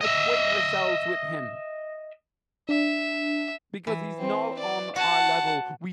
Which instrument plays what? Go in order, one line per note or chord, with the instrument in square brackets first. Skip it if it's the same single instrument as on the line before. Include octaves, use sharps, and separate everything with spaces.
[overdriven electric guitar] D#5 E5
[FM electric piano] D4 [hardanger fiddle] E5
[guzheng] E3
[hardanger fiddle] C4
D5
[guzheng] F#4 [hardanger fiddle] F#5 A5